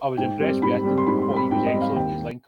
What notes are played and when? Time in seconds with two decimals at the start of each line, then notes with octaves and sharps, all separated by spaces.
0.17 G#2 G5
0.40 G3 C4
0.62 G#2 B5
0.84 G3 C4
0.98 C6
1.07 G#2 B5
1.22 C6
1.30 G3 C4
1.36 B5
1.51 G#2 G5
1.66 D#5
1.74 G3 C4
1.82 F5
1.96 D#2 G5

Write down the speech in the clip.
I was impressed with Itten. I thought he was excellent. His link